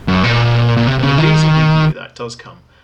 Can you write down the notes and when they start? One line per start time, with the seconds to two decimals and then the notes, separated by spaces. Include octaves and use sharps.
0.08 F#2
0.24 A#2
0.77 A#2
0.87 C3
0.99 C3
1.03 C#3
1.18 D#3